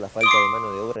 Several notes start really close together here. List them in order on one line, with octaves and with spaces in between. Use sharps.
D7 D#6 C6 D6 C7